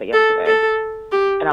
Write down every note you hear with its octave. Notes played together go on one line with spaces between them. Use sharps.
A4
A4
G4